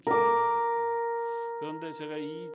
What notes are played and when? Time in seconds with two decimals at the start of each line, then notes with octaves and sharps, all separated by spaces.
0.07 A#4 D6